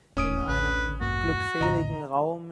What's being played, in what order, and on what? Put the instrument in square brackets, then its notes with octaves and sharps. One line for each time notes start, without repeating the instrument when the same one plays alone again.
[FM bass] D1 [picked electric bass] G#1 D#2 A3 [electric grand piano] C#4 D#6 D7
[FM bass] A1 [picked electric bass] D2 [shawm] B4
[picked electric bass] E1 G2 A#3 [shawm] F#4
[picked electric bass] A#1 F2 A2 [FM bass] D3 [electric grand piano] D#5 A#5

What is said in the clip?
in einem glückseligen Raum,